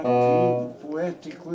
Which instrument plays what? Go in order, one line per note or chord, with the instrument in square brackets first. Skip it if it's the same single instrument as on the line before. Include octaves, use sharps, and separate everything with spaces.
[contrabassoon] B2